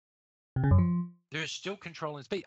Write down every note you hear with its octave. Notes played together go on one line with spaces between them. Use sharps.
C3
C#3
F#2
F3